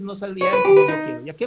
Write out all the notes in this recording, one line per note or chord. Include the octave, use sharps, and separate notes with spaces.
C#5
B4
G4
B4
D#4